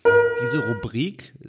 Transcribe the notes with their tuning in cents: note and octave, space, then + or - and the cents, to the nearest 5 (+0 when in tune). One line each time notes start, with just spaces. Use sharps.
A#4 +35